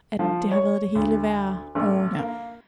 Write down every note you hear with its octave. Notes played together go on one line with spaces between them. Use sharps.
F3
C#5
D2
A1
A#3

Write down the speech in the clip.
det har været det hele værd, og Ja.